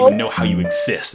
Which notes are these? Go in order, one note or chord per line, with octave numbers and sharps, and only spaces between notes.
D#5
F2
D5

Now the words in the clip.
Oh. even know how you exist,